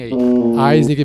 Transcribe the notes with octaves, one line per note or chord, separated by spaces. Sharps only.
C3
B2
A#2